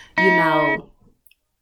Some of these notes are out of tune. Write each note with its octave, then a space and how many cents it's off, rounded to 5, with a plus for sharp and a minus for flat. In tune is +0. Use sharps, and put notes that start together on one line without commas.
D#4 +45